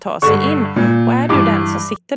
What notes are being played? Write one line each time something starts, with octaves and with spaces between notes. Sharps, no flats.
G2 D3 C#6
A#2
G2 E3 D6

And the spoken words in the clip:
ta sig in. Och är du den som sitter